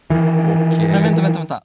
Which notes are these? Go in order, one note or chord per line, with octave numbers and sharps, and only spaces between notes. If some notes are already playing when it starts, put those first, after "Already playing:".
D#3 E3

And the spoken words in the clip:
Och, eh, Men vänta, vänta, vänta.